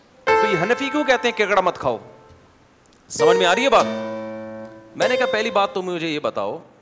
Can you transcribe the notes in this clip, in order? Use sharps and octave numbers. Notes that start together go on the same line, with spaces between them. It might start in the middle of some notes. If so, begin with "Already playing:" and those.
A4 C5
A#4
A2
C5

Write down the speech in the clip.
تو یہ حنفی کیوں کہتے ہیں کیکڑا مت کھاؤ سمجھ میں آ رہی ہے بات میں نے کہا پہلی بات تو مجھے یہ بتاؤ